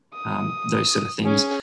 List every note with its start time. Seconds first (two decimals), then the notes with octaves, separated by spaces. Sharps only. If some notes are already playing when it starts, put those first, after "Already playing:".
0.14 D#6
1.22 C#4 G#4